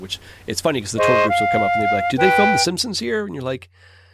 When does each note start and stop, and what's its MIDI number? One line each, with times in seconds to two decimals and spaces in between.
0.98 1.25 68
0.98 1.25 72
0.98 1.25 75
0.98 1.25 85
1.29 2.10 77
2.17 2.61 71
2.17 2.61 79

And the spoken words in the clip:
Which it's funny because the tour groups would come up and they'd be like, "Do they film the Simpsons here?" And you're like.